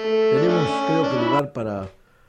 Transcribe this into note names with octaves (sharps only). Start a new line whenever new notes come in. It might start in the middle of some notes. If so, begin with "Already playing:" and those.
Already playing: A3
D4
A3 C#4
D4
E4